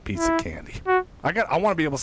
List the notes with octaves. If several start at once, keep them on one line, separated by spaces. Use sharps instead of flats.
E4
F#4